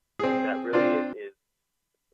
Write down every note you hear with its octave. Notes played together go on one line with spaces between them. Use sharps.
C4 G#4
C4 D4 F4 D5